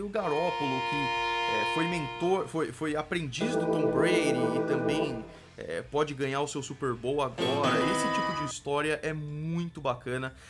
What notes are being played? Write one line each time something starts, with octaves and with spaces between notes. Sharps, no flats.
F4 A#4
E3 A3 D#4 G4 B4
A2 C3 F3 C#6
D#3 E3 B3 C4 B4 D#5
B5